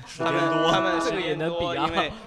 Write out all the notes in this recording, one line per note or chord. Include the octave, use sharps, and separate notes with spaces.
E3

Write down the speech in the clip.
他们多他们时间多，能比啊因为